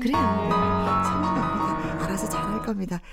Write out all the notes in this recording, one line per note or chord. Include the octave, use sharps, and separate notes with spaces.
F#2 A#5 C#6
G#3
B5 D#6
F#2
F#1 C#6 E6
B5 D#6
F#2
A#5 C#6
F#1
B5 D#6
D#3 A#5 C#6
E2
D#3
E2 B5 D#6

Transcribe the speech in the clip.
그래요. 네. 성인입니다. 알아서 잘할 겁니다.